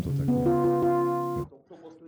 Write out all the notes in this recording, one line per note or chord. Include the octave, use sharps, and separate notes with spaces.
C#3
B3
F4
F4
F4